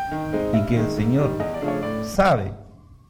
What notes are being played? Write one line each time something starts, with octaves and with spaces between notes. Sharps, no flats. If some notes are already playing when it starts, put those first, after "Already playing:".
Already playing: G5
D#3
G#3 C4 D#4
G2 E5
D#3 G#3
G#2
D#3 G3
E2 D#5
D5
C#3 F3 A3 D4
C#5
A2 D5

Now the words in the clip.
y que el Señor sabe